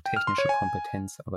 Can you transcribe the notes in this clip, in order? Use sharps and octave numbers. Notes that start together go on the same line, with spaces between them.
G5
F6
C6
C#5
G#5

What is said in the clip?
technische Kompetenz, aber